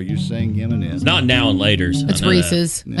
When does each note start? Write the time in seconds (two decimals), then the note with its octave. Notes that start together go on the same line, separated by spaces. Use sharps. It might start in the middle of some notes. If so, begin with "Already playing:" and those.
Already playing: G2
0.09 D3
0.16 F#3
0.39 G2 G3
0.70 D3 A#3
0.92 C#4
1.01 G2 B3
1.32 G2 C#4
1.63 D3
1.78 C#4
1.94 D3
2.25 B3